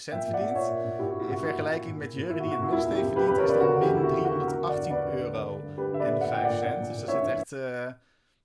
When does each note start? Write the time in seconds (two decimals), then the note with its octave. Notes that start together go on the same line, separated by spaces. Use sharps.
0.12 A#2 E5 G5
0.27 A#2
0.33 D5 F#5
0.41 A#2
0.55 A#2 C#5 E5
0.70 A#2
0.84 A#2
0.99 A#2 E4 G4
1.11 F#4
1.13 A#2
1.21 E4
1.29 A#2 F#4
1.42 A#2 E4
1.57 A#2
1.72 A#2
1.86 A#2
2.01 A#2
2.16 A#2
2.30 A#2 E4
2.40 F#4
2.44 A#2
2.51 F#4
2.59 A#2 E4
2.73 E2 E4
2.88 C#3
2.95 E4 G4
3.02 E2
3.16 E3 G4 B4
3.27 G4 B4
3.31 E2
3.38 A#4 C#5
3.45 C#3 B4 D5
3.60 D3 F#4 A#4
3.75 D3
3.82 E4 G4
3.89 E2
3.97 E4
4.03 E2 F#4
4.18 D3
4.25 F#4
4.33 D3
4.47 D3 F#4 A#4
4.61 D3
4.68 D5 F#5
4.77 E2
4.90 E2 B4 D5
5.05 D3
5.20 D3
5.34 D3
5.49 D3
5.63 G2
5.78 G2 G4 B4
5.92 D3 E5
6.00 B4 D5
6.06 D3
6.21 A#2 F#5
6.33 A#2 G5
6.45 D5 F#5
6.50 A#2
6.65 A#2
6.80 A#2
6.94 A#2
7.08 E3 C#5 E5
7.23 E3